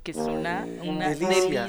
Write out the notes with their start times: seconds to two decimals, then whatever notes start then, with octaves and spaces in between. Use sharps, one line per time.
0.14 D#2
0.47 A#1
0.84 D#3
1.21 F#3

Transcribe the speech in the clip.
que es una, una delicia,